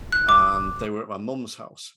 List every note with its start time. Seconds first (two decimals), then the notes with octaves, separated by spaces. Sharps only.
0.12 F#6
0.29 D6